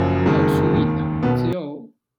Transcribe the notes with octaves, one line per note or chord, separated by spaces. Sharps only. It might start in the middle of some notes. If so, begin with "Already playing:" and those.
Already playing: F#1 F#2 F3 F#3
F#1 F2 D#3 G#3
D#2 D#3
B1 B2 B3